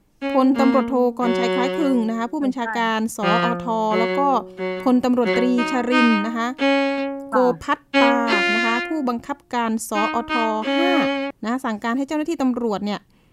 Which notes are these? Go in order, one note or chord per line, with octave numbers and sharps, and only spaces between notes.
C#4
A#3
F#3
F3
F#3
F#3
F#3
D#4
D#4
C#4
C#4
F4
D#4
D#4
C#4